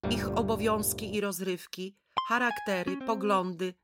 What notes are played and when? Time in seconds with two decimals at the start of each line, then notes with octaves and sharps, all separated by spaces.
0.03 G1 D2 A#2 G3
2.18 C6
2.51 G#5
2.87 C#4
3.01 C4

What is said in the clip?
ich obowiązki i rozrywki, charaktery, poglądy,